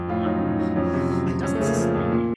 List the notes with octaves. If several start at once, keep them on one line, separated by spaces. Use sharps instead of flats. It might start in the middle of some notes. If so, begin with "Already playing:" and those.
Already playing: F2
A2 F4
F#3 D#4
C#4
A2
D#4
F#3
F2 C#4
C3
F#3
F2
F2 C#4
A3
C#3
A#3
F3
F2
A#2